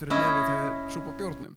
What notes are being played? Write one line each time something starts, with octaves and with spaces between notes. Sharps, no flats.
C#4 E4 D#5